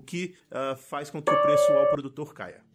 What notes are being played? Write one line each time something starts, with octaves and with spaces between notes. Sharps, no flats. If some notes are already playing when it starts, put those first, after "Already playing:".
C#5 D5